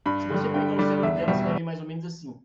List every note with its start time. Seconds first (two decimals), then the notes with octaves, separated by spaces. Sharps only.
0.06 G2 B5
0.30 D3 G3
0.54 G2 G5
0.79 D3 G3 D5
1.03 E2 E5
1.28 B2 G3